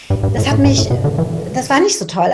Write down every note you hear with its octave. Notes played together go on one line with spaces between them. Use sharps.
G2
G2
A2
A2
G2
A2
B2
D3
E3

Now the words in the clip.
Das hat mich, das war nicht so toll.